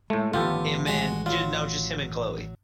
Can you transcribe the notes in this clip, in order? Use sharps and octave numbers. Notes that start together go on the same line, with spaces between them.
A2 G#3 A3
A1 D#3 F3 B3 F4 G4 A4
G#3 F#4 G#5
F#3 F4